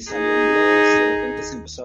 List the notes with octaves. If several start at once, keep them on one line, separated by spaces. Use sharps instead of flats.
D#4 G#4